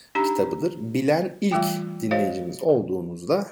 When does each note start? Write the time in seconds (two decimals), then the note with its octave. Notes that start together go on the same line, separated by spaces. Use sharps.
0.15 D4 D#4 G4 A#5
1.51 E3 G3 A3 F4 G5
2.11 F#4 C5 C#5 D#5 F5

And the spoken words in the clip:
kitabıdır. Bilen ilk dinleyicimiz olduğunuzda